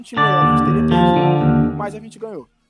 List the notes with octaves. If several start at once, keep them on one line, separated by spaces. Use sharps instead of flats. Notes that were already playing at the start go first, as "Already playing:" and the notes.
D3 D5
D#2
D#2
F3
D3
D#2